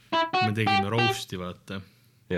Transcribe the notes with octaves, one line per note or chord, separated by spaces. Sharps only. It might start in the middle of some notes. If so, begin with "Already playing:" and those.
E4
F#4
G4
G4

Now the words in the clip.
me tegime roast'i, vaata